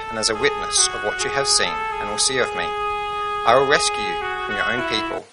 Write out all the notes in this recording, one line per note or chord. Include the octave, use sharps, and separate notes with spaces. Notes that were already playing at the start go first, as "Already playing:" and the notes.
Already playing: A4
G#4
F#4
G#4
A4
G#4
G#4
F#4
F#4
E4